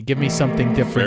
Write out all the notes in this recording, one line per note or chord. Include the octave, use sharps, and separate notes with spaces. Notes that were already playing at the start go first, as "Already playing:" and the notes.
B2 D#3 E3 G3 A3 A#3